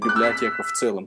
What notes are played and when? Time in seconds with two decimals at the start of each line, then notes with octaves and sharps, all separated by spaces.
0.02 D6
0.09 F#6
0.16 E6
0.23 B6